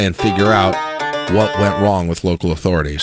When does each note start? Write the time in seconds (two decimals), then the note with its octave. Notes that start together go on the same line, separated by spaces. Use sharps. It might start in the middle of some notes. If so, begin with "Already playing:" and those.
0.19 A2 G4
0.39 G4
0.45 C4 F4
0.73 D#3 D#4
0.99 D3 D4
1.13 D4
1.27 D3 D#4
1.40 D4
1.53 D3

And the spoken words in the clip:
and figure out what went wrong with local authorities.